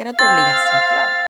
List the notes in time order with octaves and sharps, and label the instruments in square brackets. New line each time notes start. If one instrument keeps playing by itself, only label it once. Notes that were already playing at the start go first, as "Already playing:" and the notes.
[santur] C4 C5 [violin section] F5 [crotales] A6